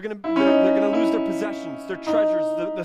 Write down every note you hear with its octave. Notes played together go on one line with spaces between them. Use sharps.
E4
C#4
D#4
E4
D#4